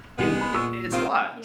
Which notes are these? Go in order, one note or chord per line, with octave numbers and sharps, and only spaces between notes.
C2 G#3 B3 G4 D#7
B5
A#2 C#6 E6
C3 D#3 C4 F4